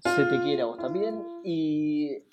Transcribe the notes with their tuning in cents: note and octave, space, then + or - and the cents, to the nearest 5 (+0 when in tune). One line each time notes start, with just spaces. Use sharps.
F4 +10
F4 -40